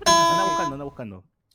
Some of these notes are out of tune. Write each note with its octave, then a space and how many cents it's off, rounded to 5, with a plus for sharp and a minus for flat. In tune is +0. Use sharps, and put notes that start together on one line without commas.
E4 +30